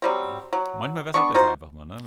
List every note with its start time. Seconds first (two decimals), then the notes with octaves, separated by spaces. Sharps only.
0.02 F#3 G3 C4
0.53 F#3
1.14 B3 D4 C#6
1.34 D#4 F4 F#4 C5